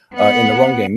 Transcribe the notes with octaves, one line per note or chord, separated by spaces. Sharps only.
B3 F#5